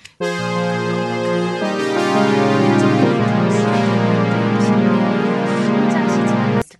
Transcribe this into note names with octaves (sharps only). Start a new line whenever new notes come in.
F3 G#4 C5
A#2
F3
A#2
F3
A#2
F3
A#2
G3 D#4 G4
C#3 D#4 G4
G3 C#4 F4
C#3 G#3
G3 G#3
C#3
G3
C#3
C4
F3 G3 A#3
A#2 G#3
F3 G3
A#2 G#3
F3 G3 A#3
A#2
F3